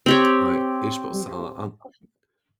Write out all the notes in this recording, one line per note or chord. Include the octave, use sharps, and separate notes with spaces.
C4 G4 C#5